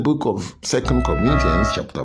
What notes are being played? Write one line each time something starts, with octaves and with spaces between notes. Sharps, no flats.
B1 E5
B1 C#4 D#5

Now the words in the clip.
book of Second Corinthians chapter